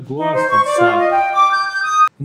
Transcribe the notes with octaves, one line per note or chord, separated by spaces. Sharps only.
D#4
C5
C#6
D5
F4
D#5
G5
D6
G6
G6
D#6